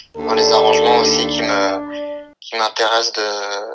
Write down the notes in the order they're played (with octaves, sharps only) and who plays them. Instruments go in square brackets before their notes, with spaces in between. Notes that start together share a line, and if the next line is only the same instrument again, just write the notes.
[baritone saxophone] D#2 [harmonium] D4 [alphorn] A4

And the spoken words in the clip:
dans les arrangements aussi qui me qui m'intéresse de